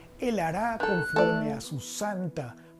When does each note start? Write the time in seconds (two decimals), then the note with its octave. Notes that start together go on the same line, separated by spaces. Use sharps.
0.80 D#3 A4 F#6
1.16 A3 A4 D5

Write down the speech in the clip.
Él hará conforme a su santa